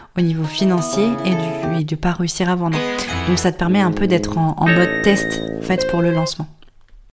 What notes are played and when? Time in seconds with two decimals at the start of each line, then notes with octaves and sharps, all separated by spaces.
0.19 G#5
0.44 D#4
0.58 E3
0.78 B3
0.93 C#3
1.18 E4
1.31 A4
1.63 G4
2.73 G#3 B3 B4 D#6
3.09 F2 E3 B3 G#4 F#5
3.64 G#2
4.66 A1 D#4 A4 C#5 A#6
5.78 C5